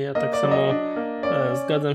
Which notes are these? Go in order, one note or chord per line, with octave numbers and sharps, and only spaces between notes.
A#3 D#5
D5
F#3
D#5
D4
A#3
C#4 D5
C#4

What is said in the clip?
ja tak samo zgadzam